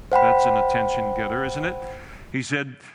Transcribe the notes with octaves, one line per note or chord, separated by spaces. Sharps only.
C5 F#5 G5 B5